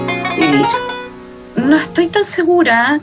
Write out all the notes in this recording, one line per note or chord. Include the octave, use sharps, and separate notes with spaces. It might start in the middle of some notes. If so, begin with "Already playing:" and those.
Already playing: B2 F#3 C#4 G#4
F4
F#4
F4
F#4
G#4
A#4
B4
B4
F3 A#3 F4 G#4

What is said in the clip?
vivir? No estoy tan segura.